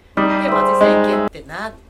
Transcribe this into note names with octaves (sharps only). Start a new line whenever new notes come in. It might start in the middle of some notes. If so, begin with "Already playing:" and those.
G3 D#4
G#4 C5 E5
G#3 D#4
E5